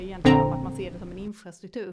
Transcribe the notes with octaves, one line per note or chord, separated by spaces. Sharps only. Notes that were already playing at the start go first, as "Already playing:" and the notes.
A#1 D3 C4 A#5